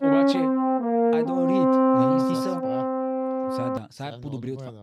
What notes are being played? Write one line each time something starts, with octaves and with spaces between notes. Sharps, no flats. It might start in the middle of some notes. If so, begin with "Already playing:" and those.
Already playing: C#4
C4
A#3
C4
C4